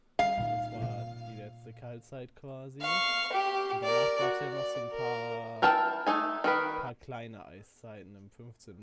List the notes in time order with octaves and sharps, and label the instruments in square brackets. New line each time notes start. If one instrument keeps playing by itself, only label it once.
[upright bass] G3 [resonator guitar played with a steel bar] F5
[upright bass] A#2 D#4
A#2
[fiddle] F5 C#6
G4
A#4 D5
F#4
D5
A#4
[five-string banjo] E3 A#4 G5 A5
A3 D#4 G#5
D#3 A#4 B4